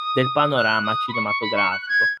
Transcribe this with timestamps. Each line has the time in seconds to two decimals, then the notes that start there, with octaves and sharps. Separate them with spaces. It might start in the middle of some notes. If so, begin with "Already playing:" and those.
Already playing: D#6
0.56 F#6
0.84 D#6
1.08 B5
1.14 C#6
1.27 C#6
1.41 B5
1.55 C#6
1.71 F#6
1.81 F#6
1.89 G#6